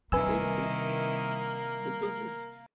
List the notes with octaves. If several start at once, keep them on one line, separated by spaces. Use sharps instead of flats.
C3 D#3 G3 A#3 E4 B4 G#5 E6